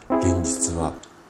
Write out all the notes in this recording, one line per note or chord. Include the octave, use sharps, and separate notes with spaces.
C4 E4 G#4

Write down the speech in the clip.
現実は、